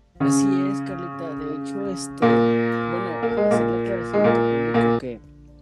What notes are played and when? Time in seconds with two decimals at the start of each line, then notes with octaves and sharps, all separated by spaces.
0.20 C#3 C#4
2.22 A#2 A#3
3.23 A#3
3.37 G#3
3.51 A#2 A#3
4.13 G#3
4.24 A#2 A#3
4.74 A#2 A#3